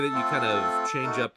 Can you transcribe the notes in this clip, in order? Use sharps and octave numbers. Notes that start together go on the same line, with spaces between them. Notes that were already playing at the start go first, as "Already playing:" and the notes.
Already playing: A4
A3 C4 F4
A3 D#4 F#4 A#4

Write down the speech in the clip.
that you kind of change up